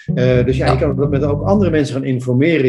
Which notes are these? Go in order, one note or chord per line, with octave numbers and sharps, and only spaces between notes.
D#3 F#3
C#2 G2
D2 C3
C3 F#3
G#1 G2 D3 D#3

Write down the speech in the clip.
Uh, dus ja, je kan dat met ook andere mensen gaan informeren.